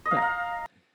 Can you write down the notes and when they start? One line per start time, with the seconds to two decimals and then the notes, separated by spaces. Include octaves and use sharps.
0.06 D#5
0.11 F5
0.16 A#5
0.22 F5